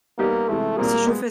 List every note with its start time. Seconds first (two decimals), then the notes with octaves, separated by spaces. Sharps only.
0.18 G3 A#3 B3 D#4 G4
0.48 C3 E3 G#3 A3
0.76 A#2 G3 A#3 C4 F4 G#4
1.07 G#3 B3